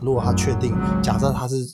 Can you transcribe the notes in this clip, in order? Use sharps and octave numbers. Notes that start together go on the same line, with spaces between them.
A1 F#2 F#3
G#1 C#2 F#3